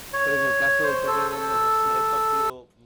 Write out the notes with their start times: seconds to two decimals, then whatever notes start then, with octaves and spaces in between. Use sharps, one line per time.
0.13 C#5
0.83 C5
1.07 A4
1.31 A4